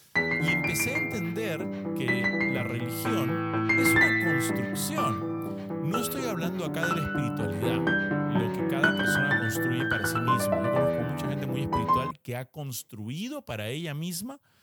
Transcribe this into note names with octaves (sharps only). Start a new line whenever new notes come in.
E2 B6
C7
D3
C7
A2 D7
D7
E3
C7
A2
E3
G2
E3
G2 B6
B6
E3
C7
A2
E3
A2
E3
A2
C7
E3
C7
A6
A2 B6
E3
G2
D3
A2 D6
E3
G2
E3
E2 E6
C3 E3
F#2
D3
F#6
G2 E6
D3
E2
C3 E3
G2 G6
D3
F#2
E3
G2 F#6
G6
D3
G6
A2 A6
E3
A2 G6
F#6
E3 F#6
E6
G2 C6
D5
E3 E5
D5
E2 D5
D3
G2
E3
E2 B5
C6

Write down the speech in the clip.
Y empecé a entender que la religión es una construcción. No estoy hablando acá de la espiritualidad, lo que cada persona construye para sí mismo. Yo conozco mucha gente muy espiritual que ha construido para ella misma